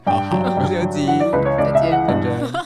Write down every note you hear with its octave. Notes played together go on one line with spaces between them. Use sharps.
G2 G5
F#3
G2
F#3
E3 F#5
D5
C#2 B4
C#5
C#2 D5
E5
E3
F#5
G2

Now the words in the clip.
好好，我是游吉。再见，珍珍，